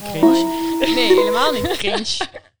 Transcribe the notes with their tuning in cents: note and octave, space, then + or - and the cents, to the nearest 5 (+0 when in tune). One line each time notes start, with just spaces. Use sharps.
E4 +0 A#5 +0
B4 -5 C6 -20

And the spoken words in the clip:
cringe. Nee, helemaal niet cringe.